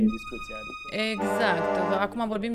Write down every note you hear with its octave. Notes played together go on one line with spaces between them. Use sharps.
D#6
G2 G#3 D4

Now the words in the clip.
discuția. Adică... Exact. Acum vorbim